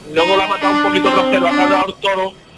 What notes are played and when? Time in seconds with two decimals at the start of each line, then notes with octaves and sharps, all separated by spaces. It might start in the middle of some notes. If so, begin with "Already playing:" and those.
0.17 D#4
0.61 D4
1.05 C4
1.49 D4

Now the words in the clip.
Luego le ha matado un poquito trasero, ha tardado el toro